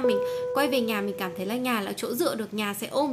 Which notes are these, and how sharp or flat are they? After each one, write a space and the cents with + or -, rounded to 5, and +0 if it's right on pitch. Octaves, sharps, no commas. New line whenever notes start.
B4 +10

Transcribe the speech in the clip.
mình quay về nhà mình cảm thấy là nhà là chỗ dựa được nhà sẽ ôm